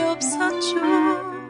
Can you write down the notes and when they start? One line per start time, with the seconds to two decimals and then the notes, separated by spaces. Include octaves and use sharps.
0.21 C4
0.31 D4
0.41 D#4
0.50 F4 D5
0.81 D#4 C5